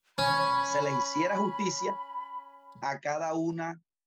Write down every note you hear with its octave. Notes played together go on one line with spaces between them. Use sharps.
C#4 B5